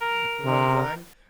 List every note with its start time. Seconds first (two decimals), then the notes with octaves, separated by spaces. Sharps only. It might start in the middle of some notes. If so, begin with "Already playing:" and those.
Already playing: A#4
0.45 C3